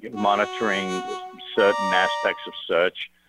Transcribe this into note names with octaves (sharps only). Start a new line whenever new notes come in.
F#4
D5 A#5